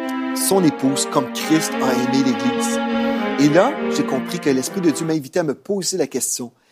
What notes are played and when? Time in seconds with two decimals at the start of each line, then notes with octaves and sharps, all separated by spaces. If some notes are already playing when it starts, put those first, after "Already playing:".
Already playing: C4 E4
0.50 A#3 C#4
0.81 G3 A#3
1.40 G#3 C4
1.70 A#3 C#4
2.29 A#3 C#4
2.88 A#3 C#4
3.17 G#3 C4
3.47 F3 G#3
3.77 G3 A#3
4.07 F3
4.65 E3 G3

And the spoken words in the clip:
son épouse comme Christ a aimé l'Église. Et là, j'ai compris que l'Esprit de Dieu m'a invité à me poser la question,